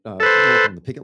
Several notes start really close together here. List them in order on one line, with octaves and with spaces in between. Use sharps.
A4 B4 C5